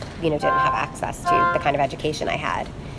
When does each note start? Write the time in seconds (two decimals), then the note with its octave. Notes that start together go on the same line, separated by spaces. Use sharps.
0.41 F4 C5 G5
1.25 F4 C5 F5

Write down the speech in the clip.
you know didn't have access to the kind of education I had.